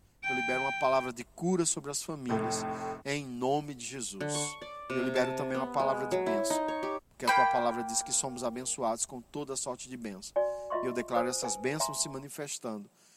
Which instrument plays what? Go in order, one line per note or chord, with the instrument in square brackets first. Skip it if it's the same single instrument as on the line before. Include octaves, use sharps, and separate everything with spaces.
[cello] G5
[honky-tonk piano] F1 A2 A3
[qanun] D3
C#6
D5
C3
A5
B3
G#3
F#3
E4
D#4
C#5
G4
[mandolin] A#3 G5 B5
[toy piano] F#4 D5 G#5
F4 D#5 E5 C6 C#6
C5 G#5 D#6
B4 G#5 A5
E5 G#5 A#5 C6